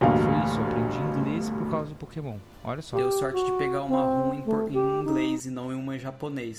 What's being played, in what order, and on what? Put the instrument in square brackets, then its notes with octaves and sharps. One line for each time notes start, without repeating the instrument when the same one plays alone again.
[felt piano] A1 D2 G2 B2 A#3 F5
[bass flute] G4
F#4
C4
A3
G4
D#4